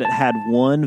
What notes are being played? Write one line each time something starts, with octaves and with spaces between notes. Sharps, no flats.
A5